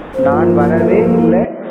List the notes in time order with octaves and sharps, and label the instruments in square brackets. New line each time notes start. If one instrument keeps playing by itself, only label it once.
[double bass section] G2 F3 A#3 [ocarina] C5
[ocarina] F4
E4
F4
A4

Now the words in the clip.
நான் வரவே இல்லை